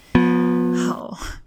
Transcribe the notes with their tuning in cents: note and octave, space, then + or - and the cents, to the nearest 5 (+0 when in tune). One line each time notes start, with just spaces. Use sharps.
F3 +35 B3 -10